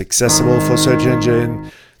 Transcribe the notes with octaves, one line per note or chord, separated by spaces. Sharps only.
G#1 D#3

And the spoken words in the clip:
accessible for search engine